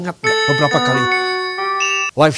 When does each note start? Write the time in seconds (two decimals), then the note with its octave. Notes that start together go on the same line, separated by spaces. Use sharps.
0.24 A4 A6 C#7
0.71 B3 A6
0.94 F#4
1.12 C#7
1.58 G4
1.80 E7 F7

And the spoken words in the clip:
ingat nggak beberapa kali live